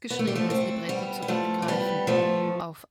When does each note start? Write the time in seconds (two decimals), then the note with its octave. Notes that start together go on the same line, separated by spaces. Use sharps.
0.10 B3
0.19 A3
0.27 G3
0.35 F3 A3
0.50 A3 C4
0.89 G3 B3
1.22 B3
1.28 F3 A3
1.62 A3
1.68 G3 B3
2.07 F3 A3